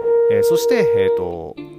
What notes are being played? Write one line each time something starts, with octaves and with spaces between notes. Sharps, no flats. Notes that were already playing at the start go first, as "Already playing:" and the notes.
Already playing: A#4
A#4